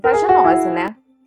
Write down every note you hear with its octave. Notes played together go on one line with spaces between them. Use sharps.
A#4
G#4
F#4
E4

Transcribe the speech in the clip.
vaginose, né?